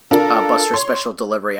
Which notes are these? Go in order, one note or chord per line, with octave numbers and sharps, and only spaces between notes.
D4 F4 A4 A#4
C#5 C6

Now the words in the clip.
uh, Buster's special delivery.